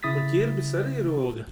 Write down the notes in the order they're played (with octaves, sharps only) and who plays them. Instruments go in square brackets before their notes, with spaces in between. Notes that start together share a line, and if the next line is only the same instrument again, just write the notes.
[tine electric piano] C#3 E4 D#6 A6 B6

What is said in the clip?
Un ķirbis arī ir oga.